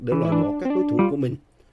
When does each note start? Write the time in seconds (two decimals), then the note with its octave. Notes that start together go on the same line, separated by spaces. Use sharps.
0.12 E3
0.25 E4
0.32 D4
0.65 C4
0.70 D4
0.99 G3 F4